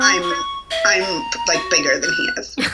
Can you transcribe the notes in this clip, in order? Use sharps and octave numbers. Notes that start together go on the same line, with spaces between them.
C#6
C#6
E5
A#5
F#4
F#6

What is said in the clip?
I'm I'm like bigger than he is,